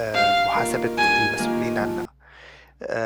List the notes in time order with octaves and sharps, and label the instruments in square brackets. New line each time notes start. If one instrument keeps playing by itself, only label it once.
[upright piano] G2 [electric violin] F5
[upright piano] D#3 A#3 F4 A#4
[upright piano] G2 [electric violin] G#5
[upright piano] D#3 A#3 F4 A#4
F3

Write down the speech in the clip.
محاسبة المسؤولين عنها.